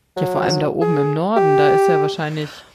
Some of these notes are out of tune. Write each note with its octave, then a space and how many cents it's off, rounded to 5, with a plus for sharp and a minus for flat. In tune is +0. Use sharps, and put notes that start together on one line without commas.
F#3 -25
G#4 +20
G4 +0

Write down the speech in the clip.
Ja, vor allem also, da oben im Norden, da ist ja wahrscheinlich.